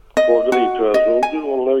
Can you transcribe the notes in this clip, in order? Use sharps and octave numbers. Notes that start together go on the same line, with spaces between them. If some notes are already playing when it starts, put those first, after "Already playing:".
D#5
F#4
D#5
G#5